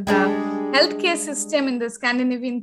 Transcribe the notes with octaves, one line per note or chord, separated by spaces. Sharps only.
G3 G#3 D4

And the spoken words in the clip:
the healthcare system in the Scandinavian